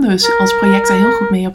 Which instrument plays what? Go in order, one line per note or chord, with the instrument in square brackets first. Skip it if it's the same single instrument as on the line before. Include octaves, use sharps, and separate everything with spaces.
[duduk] A#4